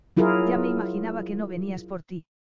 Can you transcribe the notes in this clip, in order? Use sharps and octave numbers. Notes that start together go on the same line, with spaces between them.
F#3 E4 F4 G#4 A#4